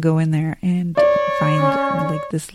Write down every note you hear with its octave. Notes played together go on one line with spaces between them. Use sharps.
C#5 D5
C#4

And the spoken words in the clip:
go in there and find like this